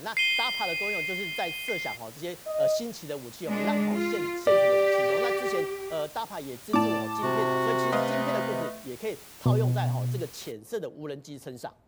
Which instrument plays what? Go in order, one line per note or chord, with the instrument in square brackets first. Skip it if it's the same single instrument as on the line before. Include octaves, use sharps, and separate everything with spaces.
[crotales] C7 D#7 G7
C7
[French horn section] D#5
[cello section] G#3 D4
F4
[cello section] G4 [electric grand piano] D5
[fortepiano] A2 [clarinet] D5 [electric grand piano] A5 D6
[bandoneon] C3 [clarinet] F#4
[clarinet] A3 [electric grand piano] B4 D#5 F5
[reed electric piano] B2